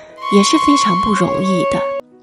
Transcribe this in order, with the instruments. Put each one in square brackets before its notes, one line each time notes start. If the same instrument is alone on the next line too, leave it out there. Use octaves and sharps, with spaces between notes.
[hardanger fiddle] C6 C#6
C#5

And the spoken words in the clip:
也是非常不容易的。